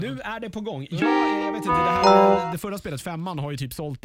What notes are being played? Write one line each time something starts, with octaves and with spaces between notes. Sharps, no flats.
D#4 G4 A#4
B3 F#4 F5
G3 B4 A#5 E6